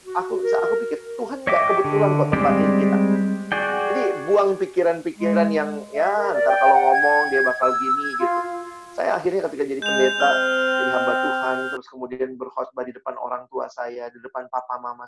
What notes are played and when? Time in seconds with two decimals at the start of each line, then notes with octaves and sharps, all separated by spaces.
0.05 F#4
0.44 A#4
1.47 C#5 D#5 E5 G5 D6
1.84 D3
2.33 G3 G#3 C4 G4 D5
3.52 F#4 G#4 D5 G5
5.18 G#3
5.94 E5
6.17 A#4
6.33 D5
6.48 G5
6.72 F#5
6.91 G#6
7.60 E6
8.03 G#6
8.19 F4
9.82 G#3 G6 F7
10.20 C4 F6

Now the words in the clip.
aku aku pikir Tuhan nggak kebetulan kok tempatin kita. Jadi buang pikiran-pikiran yang ya ntar kalau ngomong dia bakal gini gitu. Saya akhirnya ketika jadi pendeta jadi hamba Tuhan, terus kemudian berkhotbah di depan orang tua saya, di depan papa mama